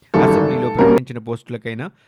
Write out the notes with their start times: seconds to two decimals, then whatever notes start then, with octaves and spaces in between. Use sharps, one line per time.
0.14 G#1 F#2 D#3 G3 A4
0.79 B2 G3 A#3 C#4 A#4